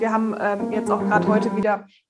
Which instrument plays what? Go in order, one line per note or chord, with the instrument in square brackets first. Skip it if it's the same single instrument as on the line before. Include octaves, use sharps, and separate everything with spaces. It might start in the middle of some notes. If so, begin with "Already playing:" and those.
Already playing: [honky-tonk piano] G#3
A#3
A#3
G#3
G3
F3
G3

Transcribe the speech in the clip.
Wir haben ähm, jetzt auch gerade heute wieder